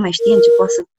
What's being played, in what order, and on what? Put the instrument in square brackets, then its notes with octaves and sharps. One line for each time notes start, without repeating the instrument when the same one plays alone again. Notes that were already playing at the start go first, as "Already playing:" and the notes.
[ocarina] A#4